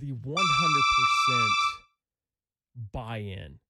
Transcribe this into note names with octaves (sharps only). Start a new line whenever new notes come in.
D6 E6